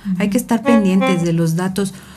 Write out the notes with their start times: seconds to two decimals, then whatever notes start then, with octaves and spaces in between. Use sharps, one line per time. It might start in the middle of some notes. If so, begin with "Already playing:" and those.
0.66 C#4
1.01 C4